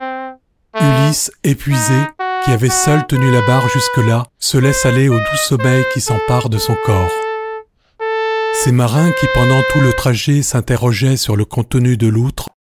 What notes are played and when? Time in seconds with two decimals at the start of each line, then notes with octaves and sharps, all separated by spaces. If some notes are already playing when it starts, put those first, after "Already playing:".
Already playing: C4
0.75 A3
1.72 D#4
2.20 F#4
2.69 F#4
3.17 B4
4.62 C5
5.11 D#5
5.59 C5
6.07 A4
6.56 A4
8.01 A4
8.98 C5